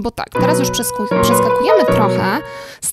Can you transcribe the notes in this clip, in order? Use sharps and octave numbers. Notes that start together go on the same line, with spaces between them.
B2 F#3 B4
A#2 F#3 A#4 C#5
B4
B4
B4 D#5
B2 F#3 A#4 C#5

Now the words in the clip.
bo tak, teraz już przeskakujemy trochę z